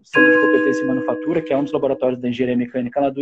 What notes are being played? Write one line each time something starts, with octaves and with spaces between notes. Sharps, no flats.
D#4 B4 C6 G#6 D#7 F7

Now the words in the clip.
Centro de Competência em Manufatura, que é um dos laboratórios da engenharia mecânica lá do